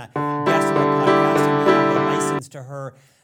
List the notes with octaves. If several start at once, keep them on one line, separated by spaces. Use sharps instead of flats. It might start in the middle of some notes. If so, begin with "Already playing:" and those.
D3
G3 E4 G4
D3
G3 E4 G4
D3
G3 E4 G4
D3